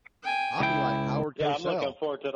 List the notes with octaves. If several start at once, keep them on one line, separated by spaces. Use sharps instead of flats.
G5 G#5
C#2 E4 G5